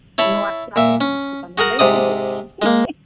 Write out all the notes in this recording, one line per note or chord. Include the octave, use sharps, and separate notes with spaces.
E4 C#5 A5 B5
A#2 E5
C#4
F#4 G#4 A#4 F#5
G#2 C3 D5 D#6
G#3 A#3